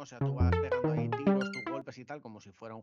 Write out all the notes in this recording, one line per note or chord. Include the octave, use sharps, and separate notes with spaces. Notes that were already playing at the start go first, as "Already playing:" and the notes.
C#3
F2
A4
B4
D#3
A#2
G#4
G3
F6
C7
E4